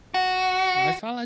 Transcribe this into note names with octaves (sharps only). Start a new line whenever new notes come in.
F#4